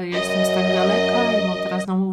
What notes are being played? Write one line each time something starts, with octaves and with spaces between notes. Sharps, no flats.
F#2 D#5